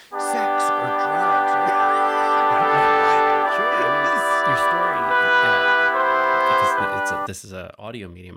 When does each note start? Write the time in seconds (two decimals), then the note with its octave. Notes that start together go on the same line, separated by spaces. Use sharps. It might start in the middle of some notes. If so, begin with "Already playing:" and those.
0.13 B3 D4 G4
0.96 B4
1.79 A4
2.62 A4
3.46 B3 E4 G4 D5
5.11 B4
5.95 C5
6.77 G3 D4 G4 B4